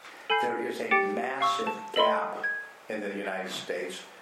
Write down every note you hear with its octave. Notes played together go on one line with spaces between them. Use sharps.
A4 G#5 B5 G6 C7
G4 G5 D6 A6 C#7 D7
F5 C#6 E6
A5
A4 D#5 B5 C6
G#6